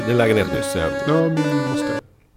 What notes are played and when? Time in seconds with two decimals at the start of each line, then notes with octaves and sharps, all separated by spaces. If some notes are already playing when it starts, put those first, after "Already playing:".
Already playing: C#4 D5
0.47 C#5
1.37 D4 B4
1.77 B4
1.82 C#5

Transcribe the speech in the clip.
din lägenhet nyss? Jag... Det var min moster.